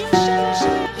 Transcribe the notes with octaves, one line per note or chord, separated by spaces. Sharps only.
F#3 F#5
C#4 D#4 G4